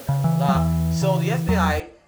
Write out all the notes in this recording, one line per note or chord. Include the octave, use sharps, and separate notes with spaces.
C#3
E3
F#3
E2 E3
C#3
E2 F#3